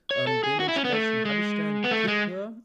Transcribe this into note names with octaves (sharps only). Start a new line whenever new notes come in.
C#5
A4
G#4
F#4
E4
C#4
B3
A3
G#3
B3
A3
G#3